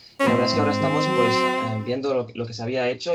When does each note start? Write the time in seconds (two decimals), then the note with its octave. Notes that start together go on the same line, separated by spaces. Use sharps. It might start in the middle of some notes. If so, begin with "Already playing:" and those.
0.20 C#4
0.27 A2 C4
0.53 G#2
0.81 D#3
1.06 F#3